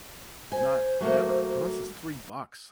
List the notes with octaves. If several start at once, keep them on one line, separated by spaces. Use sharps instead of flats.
C5 G#5
F#3 A3 A#3